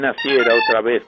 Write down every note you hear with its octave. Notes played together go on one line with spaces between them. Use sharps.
A#5
G#5
F5
A5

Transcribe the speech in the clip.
naciera otra vez